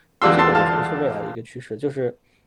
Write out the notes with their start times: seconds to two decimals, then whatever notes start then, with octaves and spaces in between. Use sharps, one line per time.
0.22 E2 D3 G3 D4 F4 C6 E6
0.39 A5 C6
0.55 F5 A5